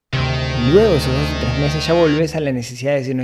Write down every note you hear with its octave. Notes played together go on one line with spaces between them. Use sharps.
D2 C3 D#3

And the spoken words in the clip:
Luego de esos dos y tres meses ya volvés a la necesidad de decir, no,